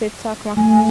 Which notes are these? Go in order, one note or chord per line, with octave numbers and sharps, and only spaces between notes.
A3 G#5